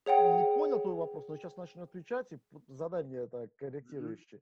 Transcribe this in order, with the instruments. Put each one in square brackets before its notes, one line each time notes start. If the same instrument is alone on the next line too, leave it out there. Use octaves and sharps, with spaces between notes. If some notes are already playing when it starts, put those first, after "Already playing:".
[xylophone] G#4 C#5 F#5 G5